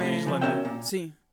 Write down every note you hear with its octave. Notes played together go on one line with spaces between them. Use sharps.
A2
C#3 F3
B2 G#3 C#4 A#4 E5 G5
A#2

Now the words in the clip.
é... na Islândia. Sim,